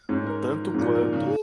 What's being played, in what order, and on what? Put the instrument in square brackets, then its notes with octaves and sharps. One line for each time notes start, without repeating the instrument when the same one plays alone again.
[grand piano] G#2 [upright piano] C#4
[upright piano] A#4
A#4
F3
[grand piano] G#2
[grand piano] A#2 [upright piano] F3
[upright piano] A#4
C#3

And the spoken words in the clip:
um tanto quanto